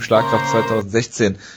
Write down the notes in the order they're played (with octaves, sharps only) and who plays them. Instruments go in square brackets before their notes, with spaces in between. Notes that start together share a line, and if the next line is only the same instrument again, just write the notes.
[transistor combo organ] C#3 A#3 A#4 [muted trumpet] C5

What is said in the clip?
Schlagkraft 2016